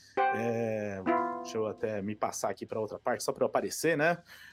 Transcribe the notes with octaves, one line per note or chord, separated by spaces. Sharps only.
G4 C5 F#5 G5
B3 E4 F4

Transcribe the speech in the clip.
É, deixa eu até me passar aqui para outra parte, só para aparecer, né?